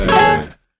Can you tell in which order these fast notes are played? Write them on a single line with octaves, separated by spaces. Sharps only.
C#5 A4 F#4 G#4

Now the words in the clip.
Ai, ai.